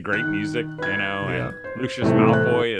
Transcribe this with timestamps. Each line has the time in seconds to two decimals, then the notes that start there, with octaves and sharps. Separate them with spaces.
0.12 D#3 F#6
0.78 B4 G#6
1.64 C5
2.02 A2 C3 E3 A3 C4
2.33 F#6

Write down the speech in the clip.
great music, you know, Yeah. and Lucius Malfoy